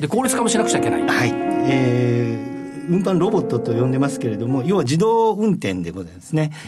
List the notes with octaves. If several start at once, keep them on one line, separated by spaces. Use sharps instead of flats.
C4
A#3
F4
D#4
C#4
C#4
C#4
F4
D#4
C#4
C4
A3
A#3
C4
C#4
F#4
F4